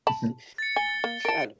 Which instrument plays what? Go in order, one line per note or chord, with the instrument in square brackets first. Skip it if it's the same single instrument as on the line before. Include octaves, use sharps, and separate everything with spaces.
[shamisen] A5 B5
[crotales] A6 C#7
[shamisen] G#5 [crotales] G7
[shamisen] A#3
[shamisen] A#4 A5 [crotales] D7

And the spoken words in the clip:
claro.